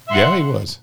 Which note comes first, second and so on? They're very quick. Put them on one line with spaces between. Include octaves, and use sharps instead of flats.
E5 C6 F#5